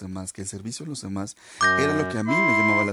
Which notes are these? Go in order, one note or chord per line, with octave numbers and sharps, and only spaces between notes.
F#2 D6 G6 A#6
E4 C6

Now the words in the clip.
demás, que el servicio a los demás era lo que a mí me llamaba la